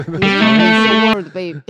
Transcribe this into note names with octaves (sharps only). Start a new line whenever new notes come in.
G3
A3
A3